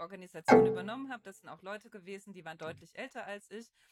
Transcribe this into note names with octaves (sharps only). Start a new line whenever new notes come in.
C2 B3 A4 F5 G5 G#5